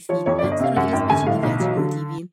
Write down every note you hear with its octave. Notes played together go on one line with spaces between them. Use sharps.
F3 C#5
F2 C#5
D5
G1
D#5
C3 F5
F#2 F#5
G#1 G5
D3 G#5
A2 F5
B1
F#3
D3